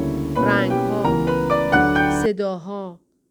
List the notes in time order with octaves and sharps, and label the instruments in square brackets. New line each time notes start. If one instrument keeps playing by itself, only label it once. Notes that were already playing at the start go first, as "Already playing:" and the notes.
Already playing: [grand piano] D2 C#3 G3 A#3 E4 [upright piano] C#5
[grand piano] B2 A#3 C#4 E4 [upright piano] B4 B5
[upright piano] G4 G5
[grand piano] C#2 C#3 E3 B3 [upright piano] A#4 A#5
[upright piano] B4 B5
D5 D6
[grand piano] D2 D3 F#3 [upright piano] F#5 F#6
[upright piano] G5 G6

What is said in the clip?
رنگها، صداها،